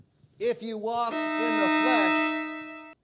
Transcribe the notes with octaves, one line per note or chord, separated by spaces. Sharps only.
D#4 E5